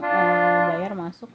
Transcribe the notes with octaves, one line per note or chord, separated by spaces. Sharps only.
D4 F4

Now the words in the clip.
eh, bayar masuk